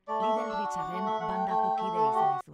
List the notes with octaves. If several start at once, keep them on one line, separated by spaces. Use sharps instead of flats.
A3 D5
E5
D4 C#6
E6
F#4
D6
A3 F#5
E5
A3 F#5
G5
A3 G5
G5
A3 E5
A4
F#4
G4